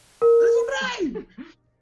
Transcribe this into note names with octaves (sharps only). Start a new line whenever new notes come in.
A#4